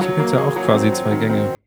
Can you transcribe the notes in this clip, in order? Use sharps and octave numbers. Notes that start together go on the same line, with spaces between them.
F#3
A#3
G#4
F#3
C4
F#3
D#3
C4